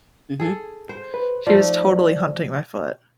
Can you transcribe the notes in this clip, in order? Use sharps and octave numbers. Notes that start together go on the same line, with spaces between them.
G#4 A4
C5
B4
F3 A3 D#4 D5